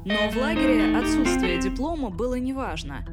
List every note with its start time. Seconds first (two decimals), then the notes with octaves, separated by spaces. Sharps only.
0.10 A3 D#5
0.32 A3
0.56 D#4 C5
0.79 A3
1.02 D#4 G4
1.25 C4 F4
1.43 A4
1.48 C4 G4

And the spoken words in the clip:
Но в лагере отсутствие диплома было неважно.